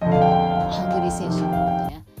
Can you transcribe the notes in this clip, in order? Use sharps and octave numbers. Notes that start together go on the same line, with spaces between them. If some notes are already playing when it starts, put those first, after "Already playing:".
F2 D3 D#5
F5
G5
G5
F5
D#5
F5
G5
F2 C3 D#3
G5
F5
G5